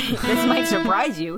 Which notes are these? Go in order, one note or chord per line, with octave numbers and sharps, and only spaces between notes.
B3
E4
E4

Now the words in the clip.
this might surprise you.